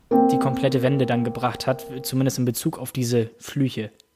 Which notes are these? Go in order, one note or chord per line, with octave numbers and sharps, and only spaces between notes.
A#3 C4